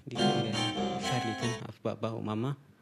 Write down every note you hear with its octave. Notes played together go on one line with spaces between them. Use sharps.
C#2 B2 D3 G3 F4 C5
C#4 D#4 A4 C5 G5
C2 F#2
C4 E5 F#5 G#5
A3 B4 A#5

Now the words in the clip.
De trenger kjærligheten av pappa og mamma.